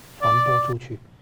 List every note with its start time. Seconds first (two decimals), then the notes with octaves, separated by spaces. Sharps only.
0.22 D5